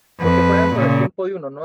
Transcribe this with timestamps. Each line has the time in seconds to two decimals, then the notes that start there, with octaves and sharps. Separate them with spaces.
0.20 F2 B4
0.75 A#2 C#3